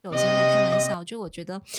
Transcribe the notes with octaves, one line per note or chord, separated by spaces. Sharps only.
C3 D#5